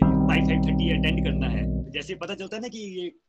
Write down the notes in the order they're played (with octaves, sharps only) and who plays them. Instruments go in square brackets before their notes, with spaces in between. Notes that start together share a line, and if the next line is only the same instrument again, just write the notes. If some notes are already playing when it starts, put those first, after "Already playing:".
[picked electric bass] B1 D#3 G3 C4